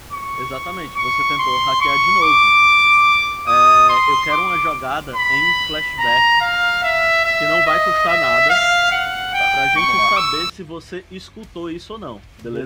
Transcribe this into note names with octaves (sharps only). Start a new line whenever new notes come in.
C#6
C#6
C6
C#6
D6
D#6
C6
D6
B5
A#5
F5
E5
E5
D#5
E5
F5
F#5
G5
C#6
E6